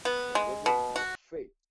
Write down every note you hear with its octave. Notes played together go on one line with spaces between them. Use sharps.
B3
G#3
B2
F#4